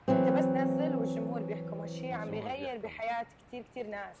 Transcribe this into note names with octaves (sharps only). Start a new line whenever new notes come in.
E3 F#3 C4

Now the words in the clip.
أنت بس نزل والجمهور بيحكم. هالشيء عم بيغير. بحياة كثير كثير ناس.